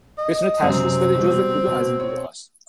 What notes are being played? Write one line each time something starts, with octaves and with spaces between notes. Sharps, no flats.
D#5
F#2 C3 C4
B2 G3
B2
C#5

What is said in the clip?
بتونه تشخیص بده جزء کدوم از این گروه هاست.